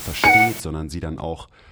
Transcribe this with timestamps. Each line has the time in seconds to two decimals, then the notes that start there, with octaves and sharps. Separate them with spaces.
0.24 G#5 C#7
0.29 F#5